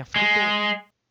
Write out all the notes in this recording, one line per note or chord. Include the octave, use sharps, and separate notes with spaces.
G#3